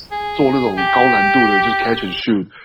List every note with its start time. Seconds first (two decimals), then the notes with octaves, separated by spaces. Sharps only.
0.11 G#4
0.78 G4